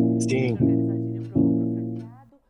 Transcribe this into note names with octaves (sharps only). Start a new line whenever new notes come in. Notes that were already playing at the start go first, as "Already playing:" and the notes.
Already playing: A#2 F3 A#3 C#4 E4
A#2 F3 A#3 C#4 E4
A#2 F3 A#3 C#4 E4